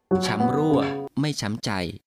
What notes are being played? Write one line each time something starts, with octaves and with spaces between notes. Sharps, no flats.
F#3
B3
C#3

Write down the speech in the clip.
ช้ำรั่วไม่ช้ำใจ